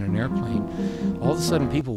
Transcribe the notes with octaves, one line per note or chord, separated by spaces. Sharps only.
F2 F3
G3 F4
A#3
E3 G#3
G3 A#3
F2 G3
E3 F4
E2